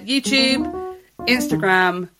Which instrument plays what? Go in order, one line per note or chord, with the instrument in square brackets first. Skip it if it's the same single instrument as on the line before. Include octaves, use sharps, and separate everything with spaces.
[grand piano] G#3
A#3
B3
D#4
F4
F#4
F4
B3
D4
D#3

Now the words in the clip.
YouTube, Instagram.